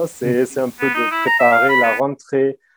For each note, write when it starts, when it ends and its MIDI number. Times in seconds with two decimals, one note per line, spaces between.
0.80 0.90 59
0.94 1.07 63
1.11 1.22 64
1.27 1.35 82
1.40 1.48 76
1.52 1.69 77
1.69 1.82 83
1.83 1.95 59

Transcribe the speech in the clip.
Hein. C'est un peu de préparer la rentrée,